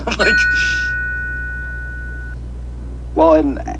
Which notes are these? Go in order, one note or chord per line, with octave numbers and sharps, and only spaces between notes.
F#6 A#6 D#7